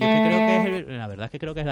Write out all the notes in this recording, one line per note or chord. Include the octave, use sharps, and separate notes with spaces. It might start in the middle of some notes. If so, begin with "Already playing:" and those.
A3
A3